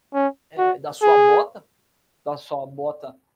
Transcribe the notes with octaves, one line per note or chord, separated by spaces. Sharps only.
C#4
F#4
G#4